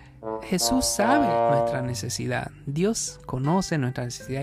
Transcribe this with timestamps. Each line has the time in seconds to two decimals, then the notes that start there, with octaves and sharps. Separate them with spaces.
0.23 A2
0.61 A#2
1.00 A#2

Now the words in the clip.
Jesús sabe nuestra necesidad, Dios conoce nuestra necesidad.